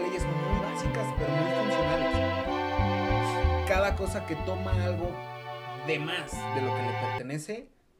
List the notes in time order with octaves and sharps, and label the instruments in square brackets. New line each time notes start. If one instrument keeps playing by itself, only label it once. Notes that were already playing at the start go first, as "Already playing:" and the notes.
Already playing: [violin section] B3 D4 A4 C5
[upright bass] D3
E3
C3
[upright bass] C3 [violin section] C4 E4 B4 E5
[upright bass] E2
F#2
[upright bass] F#2 [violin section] D4 F#4 C5 G5
[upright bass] G2
A2
E2
[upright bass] E2 [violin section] F#4 A4 E5
[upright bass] E2
F#2
F#2
G2
[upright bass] B2 [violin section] F#4 A4 D5
[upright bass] A2 [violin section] G4 C5 F#5 A5